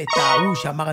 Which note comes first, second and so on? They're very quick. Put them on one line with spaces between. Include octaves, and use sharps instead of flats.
A#5 C#6 D#5 B4